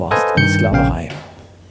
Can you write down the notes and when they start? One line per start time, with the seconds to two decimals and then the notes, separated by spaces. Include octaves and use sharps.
0.11 A4 B4 C5 D#5 F5 G#5
0.37 G2 D#3 G6 C#7
0.72 A#1 C#3 C#4 F5 G5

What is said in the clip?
warst, in die Sklaverei.